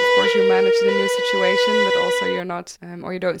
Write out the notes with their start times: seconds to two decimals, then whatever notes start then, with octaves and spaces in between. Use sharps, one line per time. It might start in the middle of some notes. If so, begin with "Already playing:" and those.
Already playing: B4
0.24 A#4
0.89 B4
1.20 B4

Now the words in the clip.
Of course, you manage the new situation, but also you're not, um, or you don't